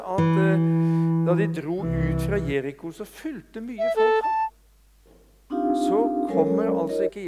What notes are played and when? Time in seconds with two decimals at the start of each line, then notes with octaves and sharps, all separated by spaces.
0.18 E3
1.81 C2 E3
3.79 E5
3.96 A4
4.22 A5
5.50 C4 D4 D#4 F4 G4 F5
6.29 F#3 G#3 C#4 A4 A#4 C#5
6.88 D#4 F4 A#4 C#5 D#5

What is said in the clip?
at eh, da de dro ut fra Jeriko, så fulgte mye folk ham. Så kommer altså ikke